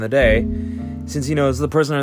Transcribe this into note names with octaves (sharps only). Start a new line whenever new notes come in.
E2 A3